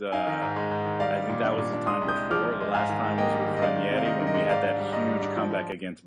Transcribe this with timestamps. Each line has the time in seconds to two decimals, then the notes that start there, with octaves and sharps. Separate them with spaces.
0.12 D#4 F5 G#5
0.27 D#3
0.42 G#2
0.56 G#3
0.71 G#2
0.86 D#3
1.00 G3 D5 F5
1.15 G3
1.30 A#2
1.44 D4
1.58 A#2
1.73 D4
1.87 G#3 C6 D#6
2.02 C2
2.08 D#6 G6
2.16 G#3
2.31 F3 D6 F6
2.46 F3
2.61 G#3
2.74 G#2 F5 G#5
2.89 D#3
3.04 G#2
3.18 A#3 D#5 G5
3.33 G3
3.47 D#3
3.57 D#5
3.62 G#3 D5 F5
3.76 D#3
3.91 C3
3.98 F5
4.05 D#3 D#5
4.20 D#3
4.27 D#5
4.34 G#3
4.49 G#2 D5 F5
4.63 D4
4.79 G3
4.92 G#2 D#5
5.08 G3
5.22 D4
5.36 F3
5.51 F3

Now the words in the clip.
uh, I think that was the time before. The last time was with Ranieri when we had that huge comeback against